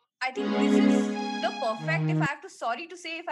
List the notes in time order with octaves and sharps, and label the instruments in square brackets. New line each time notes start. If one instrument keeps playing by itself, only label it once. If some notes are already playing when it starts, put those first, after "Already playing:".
[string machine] G#3 B3 C#4 G#4
G#5
D#3